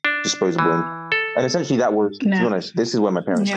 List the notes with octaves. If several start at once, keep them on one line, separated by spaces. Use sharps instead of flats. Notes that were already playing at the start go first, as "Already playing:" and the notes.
D4
E3
A4